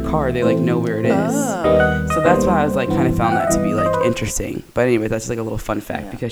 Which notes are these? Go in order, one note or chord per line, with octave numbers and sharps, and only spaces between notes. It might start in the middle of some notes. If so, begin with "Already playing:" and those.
Already playing: C2 C3 E3 A3 E5
A2 E3 A3 C4 C5
A2 E3 A3 C4
D#2 D#3 G3 B3 D#5
F#5
D#5
D#2 D#3 G3 B3 C5
G2 E3 B3
G5
F#5
E5
G2 E3 B3 D#5
D#5
C5
B4
C5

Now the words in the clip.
car, they like know where it is. Oh. So that's why I was like kind of found that to be like interesting. But anyway, that's just like a little fun fact Yeah. because